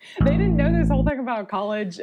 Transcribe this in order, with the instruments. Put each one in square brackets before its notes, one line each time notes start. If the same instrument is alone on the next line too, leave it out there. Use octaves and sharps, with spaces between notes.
[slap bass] A1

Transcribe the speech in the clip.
they didn't know this whole thing about college.